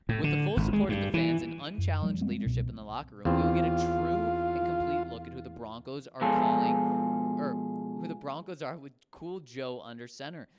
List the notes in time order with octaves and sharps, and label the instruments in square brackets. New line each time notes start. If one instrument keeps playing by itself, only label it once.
[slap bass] A2
D3
G#1
G#3
G2
E3
[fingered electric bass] F#2
F3 G3 A3
G3 G#3 B3 C4
C2 B2
[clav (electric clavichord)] E2 C4 [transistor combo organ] F4
[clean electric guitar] B2 F3 G#3 F4 G#4 A4